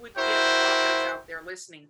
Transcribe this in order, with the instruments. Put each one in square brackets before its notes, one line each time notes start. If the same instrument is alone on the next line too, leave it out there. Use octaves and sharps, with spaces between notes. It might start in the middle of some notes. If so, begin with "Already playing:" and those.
[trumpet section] E4 F#4 A#4 C5 G5